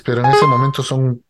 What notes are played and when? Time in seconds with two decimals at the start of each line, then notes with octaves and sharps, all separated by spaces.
0.24 G#5
0.33 G#4
0.42 C6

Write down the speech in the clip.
pero en ese momento son